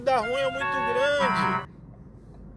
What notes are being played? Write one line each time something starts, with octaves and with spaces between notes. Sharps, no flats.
F5
F#4 C#5 A5
C3 F#3 G3 B5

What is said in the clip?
dar ruim é muito grande.